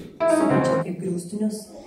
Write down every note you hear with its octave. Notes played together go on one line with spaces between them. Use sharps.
E4
D#4
C#4
C#2 C4